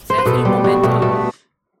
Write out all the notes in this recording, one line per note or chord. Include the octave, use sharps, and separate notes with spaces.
C5
B4
B2 A4
G3 G4
G3 F#4
B2 A3
B2 A3